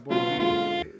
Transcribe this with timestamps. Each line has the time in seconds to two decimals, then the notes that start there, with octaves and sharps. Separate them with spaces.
0.10 B2 F#3 C#4 F4
0.40 G#2 F4